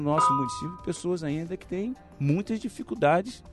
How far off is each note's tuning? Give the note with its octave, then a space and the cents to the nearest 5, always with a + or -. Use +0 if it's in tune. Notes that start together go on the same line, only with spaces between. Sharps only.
B5 +0 D#6 +0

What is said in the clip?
nosso município pessoas ainda que têm muitas dificuldades